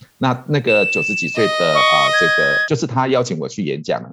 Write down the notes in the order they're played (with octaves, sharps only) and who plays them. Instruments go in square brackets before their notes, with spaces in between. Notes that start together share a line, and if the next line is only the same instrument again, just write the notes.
[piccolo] E7
[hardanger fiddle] D#5
[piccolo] C#6
G#6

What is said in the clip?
那那个九十几岁的啊、呃、这个就是他邀请我去演讲了。